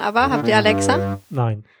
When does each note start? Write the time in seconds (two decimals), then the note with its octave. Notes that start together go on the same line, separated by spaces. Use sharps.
0.19 F2
0.30 D3
0.41 A#2
0.52 A2
0.62 G2